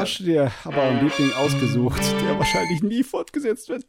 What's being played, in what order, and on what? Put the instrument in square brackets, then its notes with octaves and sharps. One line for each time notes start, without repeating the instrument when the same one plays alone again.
[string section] C#3
C#5 D6 F6
[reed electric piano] C#3
[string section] G3 A4
[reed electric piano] A5 [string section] C7 C#7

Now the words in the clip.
hast du dir aber auch einen Liebling ausgesucht, der wahrscheinlich nie fortgesetzt wird.